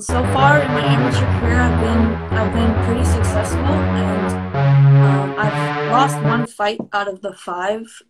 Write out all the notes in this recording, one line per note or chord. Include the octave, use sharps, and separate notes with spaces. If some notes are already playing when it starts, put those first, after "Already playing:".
E2
G2
C#3
D3
D3
C#3
B2
G2
F#2
E2
F#2
E2
F#2
E2
F#2
F#2
E2
F#2
C#3
D3
D3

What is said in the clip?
so far in my amateur career, I've been I've been pretty successful, and um, I've lost one fight out of the five,